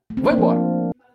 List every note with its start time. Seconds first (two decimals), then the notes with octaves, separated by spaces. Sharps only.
0.10 A3
0.17 C4
0.24 D4
0.31 A#3
0.38 F3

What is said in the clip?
vou embora.